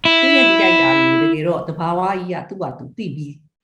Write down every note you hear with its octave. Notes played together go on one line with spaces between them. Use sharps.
E4